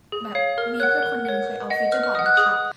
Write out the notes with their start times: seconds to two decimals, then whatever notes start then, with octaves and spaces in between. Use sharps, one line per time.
0.12 G#4
0.35 C#5 F5
0.58 A#4 F6
0.80 C#5 F#5 F#6
1.03 A#4
1.25 C#5 F#5
1.47 B4
1.70 D#5 F#5
1.92 B4 F6
2.03 F6
2.15 D#5 F#5 D#6
2.26 F#6
2.37 G#4 D#6